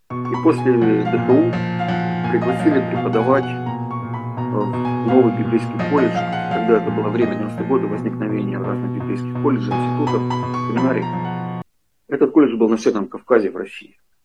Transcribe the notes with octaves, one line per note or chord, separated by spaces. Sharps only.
B2 C#6
C#6
B5
B2
G#5
F3 F#5
F5
A#2
D#5
F3
F5
F3 F#5
A#2 G#5
D#5
F5
F3
D#5
B2 F5
F#5
G#5
B2
F#5
A#2 A#5
C#6
A#2
B5
B2 A#5
A#5
B2
G#5
A#2 F5
A#2
F3 D#5
D#5
F3 F5
F#5
F3 F5
A#2
A#2 D#5
F3
B2
B2
B2
B2
B2
B2 G#5
B2 B5
B5
B2
C#6
F3 B5
A#5
F3
F#5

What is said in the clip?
И после ДХУ пригласили преподавать в новый библейский колледж. Тогда это было время 90-е годы возникновения разных библейских колледжей, институтов, семинарий. Этот колледж был на Северном Кавказе в России.